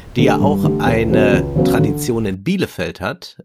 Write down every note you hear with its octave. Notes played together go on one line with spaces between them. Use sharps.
D3 A3 D4 G4
G2
D3 A3 D4 G4
C#2
C#3 F#3 B3
C#2
C#3 F#3 B3
D3